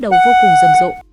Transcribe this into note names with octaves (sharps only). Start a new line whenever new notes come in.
F#5